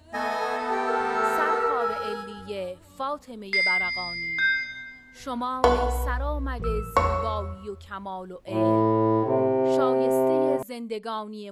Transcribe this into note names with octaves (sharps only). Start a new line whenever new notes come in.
A3 B3 A4 D#5 G#5
G4 G5
A#4 E6
G#5
C7
G6
B1 B3
A1 A#4 E6
E2 C#5 E6
A2
C3